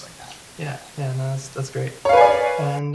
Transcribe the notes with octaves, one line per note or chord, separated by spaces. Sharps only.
B4 C#5 D5 F5 G#5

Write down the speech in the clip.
like that. Yeah. Yeah. No, that's that's great. And